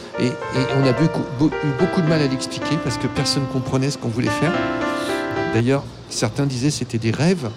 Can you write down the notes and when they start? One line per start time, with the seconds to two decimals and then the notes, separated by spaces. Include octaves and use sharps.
0.14 A#4 D5
0.42 A4 C5
0.55 A#4 D5
0.69 D5 F5
0.83 C5 E5
0.97 A#4 D5
1.52 G4 A#4
1.79 E4 G4
2.07 C4 E4
2.62 D4
2.89 D4
3.16 C4
4.27 D4
4.46 F4
4.54 C4 E4
4.81 D4 F4
5.09 E4 G4
5.36 E4 G4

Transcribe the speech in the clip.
Et, on a eu beaucoup de mal à l'expliquer parce que personne ne comprenait ce qu'on voulait faire. D'ailleurs, certains disaient c'était des rêves.